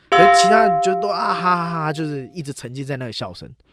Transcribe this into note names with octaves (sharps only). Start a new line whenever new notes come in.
G4 F5 E6